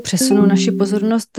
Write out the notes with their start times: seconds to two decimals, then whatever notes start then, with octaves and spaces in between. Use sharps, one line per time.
0.21 C4
0.31 G4
0.41 F#3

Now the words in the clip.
přesunu naši pozornost